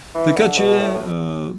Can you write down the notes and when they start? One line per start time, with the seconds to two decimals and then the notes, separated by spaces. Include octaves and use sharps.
0.15 E3
0.37 D3
0.57 B2
0.79 A2
0.94 A2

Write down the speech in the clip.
така че